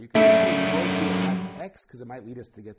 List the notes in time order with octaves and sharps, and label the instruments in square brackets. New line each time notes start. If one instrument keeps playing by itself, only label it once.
[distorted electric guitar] F#2 G3 [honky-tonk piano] A3 [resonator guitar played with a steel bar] E5